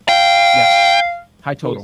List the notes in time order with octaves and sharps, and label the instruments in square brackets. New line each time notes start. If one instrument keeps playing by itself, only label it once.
[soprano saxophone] F5 [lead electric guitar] G5